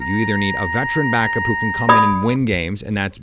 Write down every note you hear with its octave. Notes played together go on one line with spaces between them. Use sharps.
A#5
D5 B5 D#6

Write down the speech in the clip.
You either need a veteran backup who can come in and win games, and that's